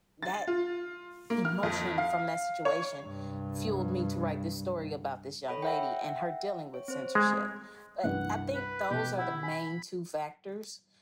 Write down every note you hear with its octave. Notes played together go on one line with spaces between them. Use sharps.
A6
F4
A#3
F6
F2
F5
C#5
C2 G2
A4 C#5 B5
E5 F#5 G5
C#5
C4 C5
G#3 G#5 F#6 G#6
C2 G2 F#5
B4
B2 G4
E4 F#5
G#5 B5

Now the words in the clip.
that emotion from that situation fueled me to write this story about this young lady and her dealing with censorship. But I think those are the main two factors.